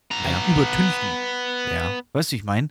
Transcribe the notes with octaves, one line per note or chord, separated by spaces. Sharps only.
B3 A#5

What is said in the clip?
ein Ja. Übertünchen. ja, Weißt du, ich meine?